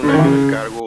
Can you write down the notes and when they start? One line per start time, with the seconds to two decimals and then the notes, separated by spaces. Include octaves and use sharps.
0.03 D3
0.08 C#4
0.14 D#3
0.19 E3
0.24 C#3